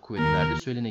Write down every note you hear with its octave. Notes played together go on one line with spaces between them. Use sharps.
D#2 A#4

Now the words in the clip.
kuvvetlerde söylene